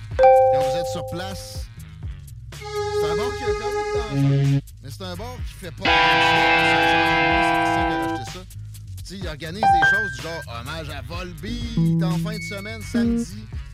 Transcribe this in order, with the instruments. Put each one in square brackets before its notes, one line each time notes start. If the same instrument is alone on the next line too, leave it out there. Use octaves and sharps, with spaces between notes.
[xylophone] C5 G5
[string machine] G#4
C#3
[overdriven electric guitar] E4 B4 [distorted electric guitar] F5 G#5 [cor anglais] G5
[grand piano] G5
G6
[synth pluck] G1
E3
C#7
A#3